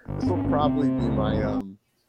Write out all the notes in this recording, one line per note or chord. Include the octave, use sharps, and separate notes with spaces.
G1
G2 C4
C#4
G1 C4
C3 C4
C3
C#2
G2
G1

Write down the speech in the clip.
This will probably be my um